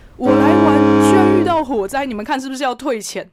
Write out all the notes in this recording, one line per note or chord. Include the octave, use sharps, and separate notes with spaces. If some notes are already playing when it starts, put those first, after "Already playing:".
G#2 C#4